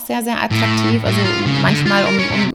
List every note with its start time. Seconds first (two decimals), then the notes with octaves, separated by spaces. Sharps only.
0.51 A2
1.06 A2
1.24 F4
1.46 C#3
1.68 D3
1.86 F4
2.06 A#4
2.19 C#4
2.32 C3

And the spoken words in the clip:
sehr, sehr attraktiv. Also manchmal um, um